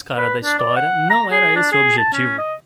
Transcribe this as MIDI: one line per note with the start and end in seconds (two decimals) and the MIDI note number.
0.17 0.34 71
0.43 0.58 62
0.59 0.74 74
0.76 1.09 78
1.10 1.24 82
1.31 1.54 68
1.56 1.68 62
1.72 1.92 68
1.97 2.09 81
2.13 2.35 61
2.38 2.54 75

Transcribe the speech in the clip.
cara da história, não era esse o objetivo